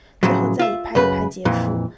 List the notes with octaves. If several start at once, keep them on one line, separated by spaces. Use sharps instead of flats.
A2 C#3 F3 F#3
F4 E5
F#2 C#3 B4
F2 A#2 E3